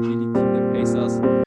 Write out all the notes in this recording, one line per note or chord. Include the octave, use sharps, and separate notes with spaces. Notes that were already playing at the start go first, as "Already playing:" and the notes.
Already playing: A#2
G3 C4
A#2
G3 C4